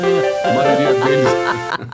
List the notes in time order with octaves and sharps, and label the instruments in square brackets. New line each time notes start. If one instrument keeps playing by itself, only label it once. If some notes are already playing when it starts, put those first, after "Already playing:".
[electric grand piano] G4 C5
D5 G5
C5 F5
A4 D5
G4
G4 C5
F4 A4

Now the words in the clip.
A maioria deles,